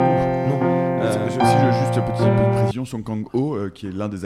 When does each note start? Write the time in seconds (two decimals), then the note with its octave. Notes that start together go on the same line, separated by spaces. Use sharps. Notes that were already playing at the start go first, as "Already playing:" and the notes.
Already playing: C3 F3 G5
0.61 C3 F3
1.40 A#2 F3 G5
2.19 A#2 G3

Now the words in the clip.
Ouh, non. Euh, Je- Si je juste petit, petite précision, Song Kang-ho, euh, qui est l'un des